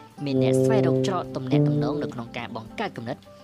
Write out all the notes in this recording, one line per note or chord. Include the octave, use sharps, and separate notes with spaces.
C3
D3